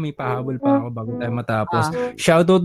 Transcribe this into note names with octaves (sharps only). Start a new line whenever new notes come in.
B1 B2 A3 G#4
C#4
A1 G#2 E3 B3
A1 B3